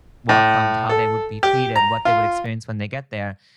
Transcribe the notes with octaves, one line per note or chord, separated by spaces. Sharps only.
A2
A4
G4
A#5
F4